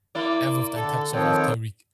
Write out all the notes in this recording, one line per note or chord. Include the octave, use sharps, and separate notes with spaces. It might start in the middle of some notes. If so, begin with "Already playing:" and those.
A#3 E4 D5
D3 A4
F2 D#3 F3 C4 C#5 G5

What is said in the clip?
Er wirft einen Touchdown auf Tyreek.